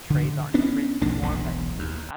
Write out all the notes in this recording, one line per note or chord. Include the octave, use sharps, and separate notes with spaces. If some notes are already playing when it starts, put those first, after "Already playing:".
D3
B3 C#4 D4
B1 F2 A#3 D4
E1 B1 A2
D#2